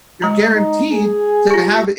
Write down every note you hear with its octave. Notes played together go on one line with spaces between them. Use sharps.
G#3 A#5
D#4
G#4
F4 G4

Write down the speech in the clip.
you're guaranteed to have it.